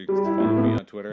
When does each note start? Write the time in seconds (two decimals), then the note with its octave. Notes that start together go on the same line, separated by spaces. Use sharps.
0.09 G3
0.25 E4
0.40 A2
0.57 B3